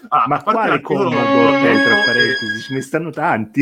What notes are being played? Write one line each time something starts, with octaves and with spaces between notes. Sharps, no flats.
C#4
G#6